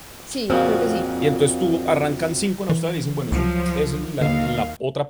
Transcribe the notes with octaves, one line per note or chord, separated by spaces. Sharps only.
F2 A#2 C#3 C4 F#4
E3
C#2 F3 F#3
D#2 D3 F5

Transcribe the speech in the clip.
Sí, creo que sí. Y entonces tú arrancan cinco en Australia y dicen, bueno, eso es la, la otra